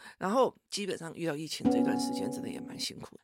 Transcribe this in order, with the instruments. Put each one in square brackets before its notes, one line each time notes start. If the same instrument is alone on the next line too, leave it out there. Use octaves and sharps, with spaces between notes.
[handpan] B3 C#4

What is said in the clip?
然后基本上遇到疫情这段时间，真的也蛮辛苦。